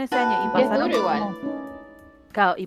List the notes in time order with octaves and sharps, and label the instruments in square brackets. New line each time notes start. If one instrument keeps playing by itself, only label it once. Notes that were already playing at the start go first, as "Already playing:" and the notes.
[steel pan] D#4 G5 [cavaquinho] F#4 B4 A5
[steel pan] A3 D4 C#5
[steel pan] E4 B4 [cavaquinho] D5 D6
[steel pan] C#4 D#4